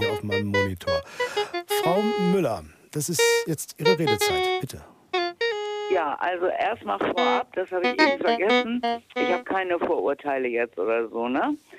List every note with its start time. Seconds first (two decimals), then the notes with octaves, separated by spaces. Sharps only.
0.01 A#4
0.10 G#4
0.32 A#4
0.54 B4
0.87 C#5
1.20 B4
1.36 G#4
1.54 F4
1.70 G#4
1.83 F#4
1.96 G#4
3.19 A#4
3.86 A#4
4.07 G#4
4.21 G#4
4.30 F#4
5.14 F#4
5.18 F4
5.41 A#4
5.52 G#4
7.17 B3
7.84 B3
7.99 D#4
8.06 C#4
8.28 A#3
8.49 B3
8.83 A#3
9.16 B3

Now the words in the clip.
hier auf meinem Monitor. Frau Müller, das ist jetzt Ihre Redezeit, bitte. Ja, also erstmal vorab, das habe ich eben vergessen. Ich habe keine Vorurteile jetzt oder so, ne?